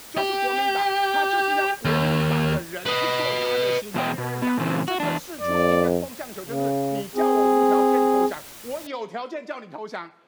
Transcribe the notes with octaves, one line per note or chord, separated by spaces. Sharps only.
G4
D#2
B4 D#5
E2 B2 C4 D#5 G5
B2
B3
A#2 C#3 E3 C4
F#4
E2 D4
F2 D5
C#3
C4 G#4